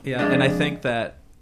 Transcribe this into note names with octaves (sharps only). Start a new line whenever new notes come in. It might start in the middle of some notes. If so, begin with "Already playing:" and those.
F2 G#3 D4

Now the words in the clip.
Yeah, and I think that